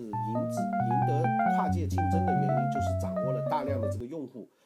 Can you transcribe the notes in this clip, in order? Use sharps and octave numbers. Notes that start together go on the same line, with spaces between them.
A#2 A5
A#3 D#5
G3 F5
F5
B2 F#5
G#5
B2 G5
A3 G5
F5
F#3 F#5
F#2
F#2
G5
F#3
F#5
C#3
E5
A3 F5
F#2 F5
E5
F#3
D#5
C#3
B3 D5
G2 C#5
D5